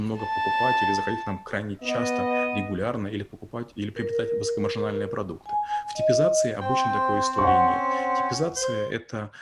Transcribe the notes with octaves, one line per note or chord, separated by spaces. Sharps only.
A5
B3 D#5
A#4
G#5
D#5
C4 C5 G5
C#4 F#5 C#6
C5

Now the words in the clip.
много покупать или заходить к нам крайне часто, регулярно, или покупать, или приобретать высокомаржинальные продукты. В типизации обычно такой истории нет. Типизация– это